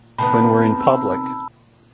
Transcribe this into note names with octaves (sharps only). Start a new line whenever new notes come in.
C3 D#3 B3 A5 B5
E6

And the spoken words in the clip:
when we're in public